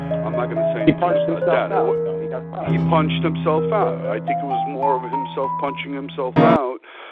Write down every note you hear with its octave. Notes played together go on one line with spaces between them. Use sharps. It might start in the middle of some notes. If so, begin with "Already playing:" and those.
Already playing: E2 C#3
D#5
D#5
E5
D#5
D5
C5
A#4
E2 C3 E3
A#4
B4
C5
F5
G5
A5
A#5
B5
C#3 F3 A#3 D#4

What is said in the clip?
I'm not going to say He anything punched about himself that. Out. He got fired. he punched himself out. I think it was more of himself punching himself out